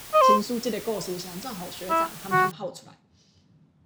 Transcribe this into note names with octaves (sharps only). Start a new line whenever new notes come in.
D#5
C5
E4
F#4